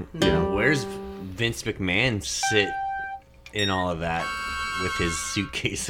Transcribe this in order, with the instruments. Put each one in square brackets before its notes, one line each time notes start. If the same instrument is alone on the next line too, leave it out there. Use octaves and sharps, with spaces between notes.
[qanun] G3
[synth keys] G5
A#6
[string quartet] C#6 E6 F6 G6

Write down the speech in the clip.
You know, Where's Vince McMahon sit in all of that with his suitcase